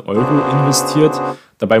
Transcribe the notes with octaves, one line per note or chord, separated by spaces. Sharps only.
C#3 B3 D4 F#4 G#4 C5